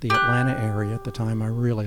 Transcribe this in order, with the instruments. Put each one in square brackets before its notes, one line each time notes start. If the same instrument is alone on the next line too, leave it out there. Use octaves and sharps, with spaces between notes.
[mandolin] G4 F#6